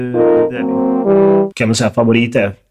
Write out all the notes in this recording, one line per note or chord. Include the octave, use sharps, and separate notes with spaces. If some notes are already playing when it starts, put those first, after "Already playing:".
F2 D#4 F4 A#4 D#5
F#3 A#3 C4
E3 G3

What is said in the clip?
det är vi ju. Kan man säga favorit är